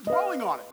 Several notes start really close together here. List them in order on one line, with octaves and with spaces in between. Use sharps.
D#5 B4 F5